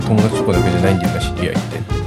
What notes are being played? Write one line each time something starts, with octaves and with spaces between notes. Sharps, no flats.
B1
A2 G3 D4 G4
B2
E4